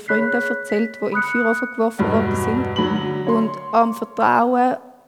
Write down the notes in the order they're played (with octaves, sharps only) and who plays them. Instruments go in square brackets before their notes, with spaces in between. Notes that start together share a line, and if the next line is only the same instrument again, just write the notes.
[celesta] G#4 C#5 B5 F#6 B6 C7
B6
B5 D#6 F#6 C#7
[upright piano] E2 G2 B2 F#3 G#3
D3 F#3 B5 F#7
C#5 C6